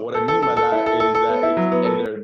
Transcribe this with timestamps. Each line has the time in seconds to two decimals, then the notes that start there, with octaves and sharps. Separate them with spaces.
0.14 A4
0.28 A4
0.42 A4
0.57 A4
0.72 E4
0.86 A4
1.00 A4
1.15 A4
1.29 B3
1.43 E4
1.57 F#3
1.72 B3
1.85 A4